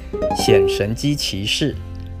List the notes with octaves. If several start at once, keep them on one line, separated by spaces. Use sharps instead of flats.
G#4
D#5
G#5
G5
G4